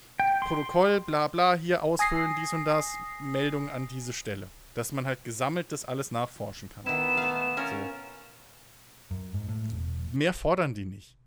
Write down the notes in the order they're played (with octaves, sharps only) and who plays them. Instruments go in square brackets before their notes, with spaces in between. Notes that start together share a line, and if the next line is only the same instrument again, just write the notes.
[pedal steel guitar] G5
C6
[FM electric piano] G#5 D#6 A#6 C7
[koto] D#3 E4 [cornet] B3 [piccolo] E7
[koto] A3 F5
C#4 F4 A#4
[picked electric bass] F#2
G#2
A2
E1